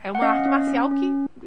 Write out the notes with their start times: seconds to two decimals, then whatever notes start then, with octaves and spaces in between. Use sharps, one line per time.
0.15 F#5
0.22 C#4 D#5 F5
0.45 C#4
0.68 C#4
0.91 C#4